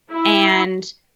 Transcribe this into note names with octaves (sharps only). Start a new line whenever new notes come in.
E4